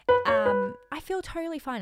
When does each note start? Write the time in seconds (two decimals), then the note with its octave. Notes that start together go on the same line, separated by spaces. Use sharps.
0.09 B4
0.28 C#5
0.46 B4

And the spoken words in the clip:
Um, I feel totally fine.